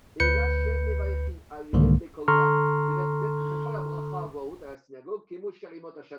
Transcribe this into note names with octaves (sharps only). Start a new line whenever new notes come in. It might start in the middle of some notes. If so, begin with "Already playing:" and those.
D2 B4 G6 C#7
C2 G#2 D3 D#3 G#3 A#3
D3 A4 A#5 C6 C#6 F6